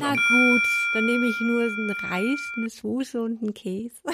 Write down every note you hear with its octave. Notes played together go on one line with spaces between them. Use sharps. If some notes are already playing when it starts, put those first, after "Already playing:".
F6 D7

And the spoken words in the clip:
Na gut, dann nehme ich nur einen Reis, eine Soße und einen Käse.